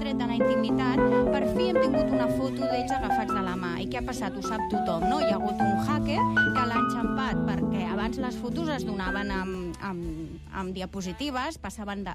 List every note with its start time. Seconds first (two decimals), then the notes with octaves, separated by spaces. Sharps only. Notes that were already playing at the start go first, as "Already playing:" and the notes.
Already playing: A3
0.12 C3
0.40 A3 C5
0.69 C3
0.97 A3 B4
1.12 B4
1.26 F#3 D#5
1.41 D#5
1.55 A3 B4
1.75 C5
1.85 C3
1.94 D#5
2.13 B2 D#5
2.42 B2
2.61 E5
2.70 C4 F#5
2.90 G5
3.00 B2
3.10 G5
3.28 B2 E6
3.58 B2
3.86 B2
4.16 C4
4.44 F#3 E6
4.59 A5
4.72 A3 F#5
4.87 E5
5.01 F#3 F#5
5.21 E5
5.30 A3
5.40 F#5
5.60 A2 G5
5.88 A2
6.17 A2 B5
6.37 F#6
6.46 A3
6.56 E6
6.75 C3 D#6
7.04 A3
7.32 E2
7.62 A3
7.90 F#3
8.19 A3
8.48 E2
8.78 F#3
9.06 C4 G6
9.35 F#3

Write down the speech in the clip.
dret de la intimitat, per fi hem tingut una foto d'ells agafats de la mà. I què ha passat? Ho sap tothom, no? Hi ha hagut un hacker que l'ha enxampat perquè abans les fotos es donaven amb, amb, amb diapositives, passaven de,